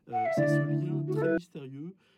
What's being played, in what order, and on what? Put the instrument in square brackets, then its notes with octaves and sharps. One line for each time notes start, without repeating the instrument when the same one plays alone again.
[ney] F#5
E5
[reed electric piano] D3 A3 E4 [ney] D5
[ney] F#4
A4
[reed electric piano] E4 [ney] B4